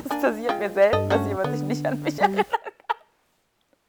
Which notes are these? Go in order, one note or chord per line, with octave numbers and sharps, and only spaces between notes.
A#3 D4 G#5
G#3 F4 G5
G2 A4 D#5
A3 C#4 F#4
D3 B3
G3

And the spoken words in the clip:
Das passiert mir selten, dass jemand sich nicht an mich erinnern